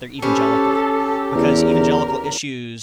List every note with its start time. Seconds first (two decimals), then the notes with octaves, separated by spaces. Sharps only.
0.22 C#4 G4 A4 B4 C5
1.35 E2 A#4